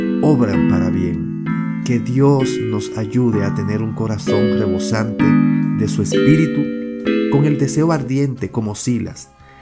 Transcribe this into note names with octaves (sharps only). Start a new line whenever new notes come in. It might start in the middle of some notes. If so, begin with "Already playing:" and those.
Already playing: G3 B3 E4 G#4 B4
D#3 G#3 B3 E4
E3 A3 C4
C4 D#4 F#4
D3 F#3 A#3
G#3 C#4 F#4 B4 D5
D#3 G#3 B3 D4
A#3 D4 G4 B4
A3 C4 E4 G#4 B4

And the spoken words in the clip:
obran para bien. Que Dios nos ayude a tener un corazón rebosante de su espíritu, con el deseo ardiente como Silas,